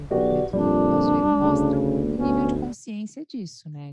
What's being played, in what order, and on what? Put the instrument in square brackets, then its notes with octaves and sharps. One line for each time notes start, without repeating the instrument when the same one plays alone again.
[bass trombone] B1 [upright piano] F#4 G4 B4 [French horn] D5
[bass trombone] F2 [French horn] A#2 [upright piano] G3 [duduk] D4
[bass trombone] D2 [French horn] C#3
[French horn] D2 [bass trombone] B3 [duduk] C#4